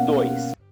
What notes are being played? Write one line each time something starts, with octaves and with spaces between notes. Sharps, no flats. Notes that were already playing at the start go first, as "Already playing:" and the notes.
Already playing: B2 A#3 C#4 F5 F#5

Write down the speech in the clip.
Dois,